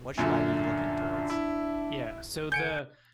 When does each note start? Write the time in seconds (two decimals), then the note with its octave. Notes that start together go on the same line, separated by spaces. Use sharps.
0.18 F#2 A#2 D3 D4 E5
1.30 E4
2.52 D3 G#5 G6 C#7 D7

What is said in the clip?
what should I be looking towards? Yeah. So the